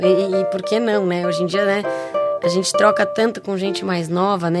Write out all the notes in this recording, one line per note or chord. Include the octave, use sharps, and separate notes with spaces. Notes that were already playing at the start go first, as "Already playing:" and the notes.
F4 A#4 D5
E5
D5 F5
D5
C5
D5
D5
E4 G4 A#4 C5 E5
D5
C5
D5
F4 A4